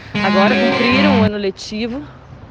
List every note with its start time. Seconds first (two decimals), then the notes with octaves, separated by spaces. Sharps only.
0.15 G#3
0.47 C#4 F#4
0.72 G4 C5
0.92 G2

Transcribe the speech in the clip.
agora, cumpriram o ano letivo,